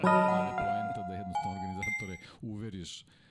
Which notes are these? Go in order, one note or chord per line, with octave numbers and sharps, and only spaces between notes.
F#3 D#5 A5 B5 F6
F#5
F5
G#5
C7